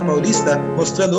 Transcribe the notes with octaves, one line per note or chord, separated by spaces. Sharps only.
F3
C#3
G#3 A4
C#3
G#3
G#3